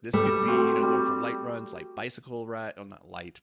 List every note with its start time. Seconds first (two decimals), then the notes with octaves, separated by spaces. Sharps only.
0.13 G3 A3
0.48 C4 F#4
0.82 G3